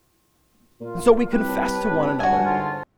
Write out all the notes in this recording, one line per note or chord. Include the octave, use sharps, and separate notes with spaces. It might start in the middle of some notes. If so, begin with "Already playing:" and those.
A#2 F4
C2 G4 B4
C#5 A5
G#1
G2 F#4 G#5
G#2 D3 F4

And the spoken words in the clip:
And so we confess to one another,